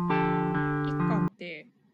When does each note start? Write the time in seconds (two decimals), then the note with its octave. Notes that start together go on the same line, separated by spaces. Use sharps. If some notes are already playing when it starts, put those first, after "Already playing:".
Already playing: F3
0.10 D3 G4 A4
0.55 D3
1.00 F3